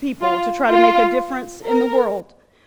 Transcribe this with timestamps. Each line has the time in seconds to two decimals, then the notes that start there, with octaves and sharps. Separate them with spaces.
0.21 F4
0.70 F4
1.66 A#4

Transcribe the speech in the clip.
people, to try to make a difference in the world.